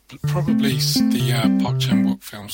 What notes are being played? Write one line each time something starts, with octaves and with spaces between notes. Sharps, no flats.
D3
A3 C4
D3
A3 C4
C3
G3 C4
C3
G3 C4